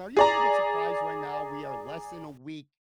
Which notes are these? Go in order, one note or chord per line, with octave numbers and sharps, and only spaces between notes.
G#4 D5 A#5